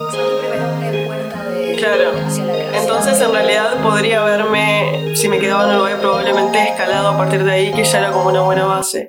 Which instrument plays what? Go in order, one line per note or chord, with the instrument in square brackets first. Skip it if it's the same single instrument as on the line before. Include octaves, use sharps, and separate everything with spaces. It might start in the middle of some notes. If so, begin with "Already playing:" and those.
Already playing: [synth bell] D#3 A#3 A#4 D#5 A#5 D#6
G#4 C5
D#3 C4
G#4
F3 A#3
G#4
A#4
G#4 C5
D#3 G#3 C4
A#4 D#5
C5 F5
F3 G#3 C4 D#5 G#5
C5 F5
A#4 D#5
G#4 C5
A#4
A#4
D#3 G#3 C4
G#4
D#3 C4
A#4
G#4
A#4
F3 G#3 C4 A#4
D#5
C5 F5
A#4 D#5
A#4 D#5
F3 A#3 C5 F5
A#5
D#5 G#5
D#5 G#5
D#5 G#5
D#3 C4
D#3 A#3 C5 F5
F5 A#5
G#5 C6
F3 C4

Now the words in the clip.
Fue tu primera eh, puerta de, Claro. hacia la hacia Entonces, la- en realidad, podría haberme, si me quedaba en Uruguay, probablemente escalado a partir de ahí, que ya era como una buena base.